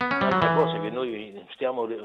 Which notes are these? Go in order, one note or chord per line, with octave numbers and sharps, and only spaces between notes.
B3
C#4
G3
F#3
E3